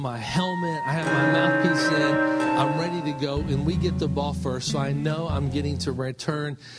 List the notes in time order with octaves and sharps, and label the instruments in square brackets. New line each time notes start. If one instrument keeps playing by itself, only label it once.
[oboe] A#5
[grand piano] C#3 E3 [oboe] C4 [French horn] D#4 [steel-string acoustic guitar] G#4 C#5 G#5
[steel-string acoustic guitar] G3 G4 C#5
C3 C#4 A5
[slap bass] D#2 C3 F#3
E2 C#3 F#3
D3 A3
F2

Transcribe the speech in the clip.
my helmet, I have my mouthpiece in, I'm ready to go, and we get the ball first, so I know I'm getting to return